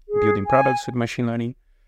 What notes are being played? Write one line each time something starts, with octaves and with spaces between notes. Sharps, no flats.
G#4
G#5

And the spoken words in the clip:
building products with machine learning,